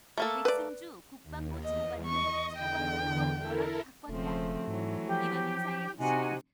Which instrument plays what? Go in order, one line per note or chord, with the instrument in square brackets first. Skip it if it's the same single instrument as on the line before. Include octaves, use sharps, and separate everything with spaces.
[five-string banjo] A3 A#3 A4
[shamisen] B4 D5
[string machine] D#2
[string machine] E2 [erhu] D#5
[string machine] D#5 [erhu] C#6
[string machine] E2 D3 [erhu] G5
[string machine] E4 A4 A#4
[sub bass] E1 [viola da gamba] C#3 F3 C4 [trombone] A3
[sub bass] G#2 [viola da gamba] E3 F#3
[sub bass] F3 [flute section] G4
[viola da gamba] C3 [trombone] D#4 [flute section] F#4 G#5